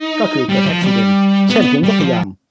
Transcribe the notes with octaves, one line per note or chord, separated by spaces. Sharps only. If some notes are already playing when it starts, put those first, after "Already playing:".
Already playing: D#4
G3
F3
G3
B3
B3
G3
F3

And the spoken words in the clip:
ก็คือเกิดอุบิเหตุเช่นผมยกตัวอย่าง